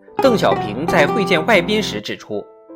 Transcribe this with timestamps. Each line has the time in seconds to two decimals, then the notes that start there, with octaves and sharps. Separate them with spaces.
0.19 G#4
0.24 C2 C3 F3 G4
0.52 G4
0.56 F#4
0.88 C2 C3 F3 G4
0.98 F#4
1.09 G4
1.54 C2 C3 F3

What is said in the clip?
邓小平在会见外宾时指出，